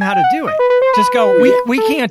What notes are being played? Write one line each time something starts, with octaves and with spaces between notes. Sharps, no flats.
G#5
G5
F#5
D#5
B4
B4
C5
B4
A4